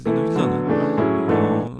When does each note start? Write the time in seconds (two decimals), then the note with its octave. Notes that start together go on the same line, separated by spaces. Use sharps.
0.06 E3 A3 E4 A4
0.36 D3 F#3 B3
0.67 C#3 E3 A3 D4
0.97 A2 F#3 C#4 E4 G#4
1.28 G#2 E3 A3 D4 A4